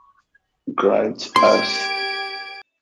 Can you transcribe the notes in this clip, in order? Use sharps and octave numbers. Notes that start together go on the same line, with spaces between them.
G4 C6 G#6 D7